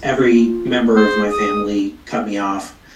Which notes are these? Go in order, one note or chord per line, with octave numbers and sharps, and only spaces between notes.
F4
G#4 C5
D#6